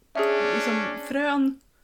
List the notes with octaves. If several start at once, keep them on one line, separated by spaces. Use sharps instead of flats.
C#4 D4 G#4 E5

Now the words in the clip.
liksom frön